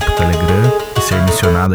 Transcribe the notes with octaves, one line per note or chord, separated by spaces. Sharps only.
G#3 G#4
G#3
G#3 G#4
A2
G#3
G#3
G#3 F#4
C#3 E4
A2 D#4
A2 E4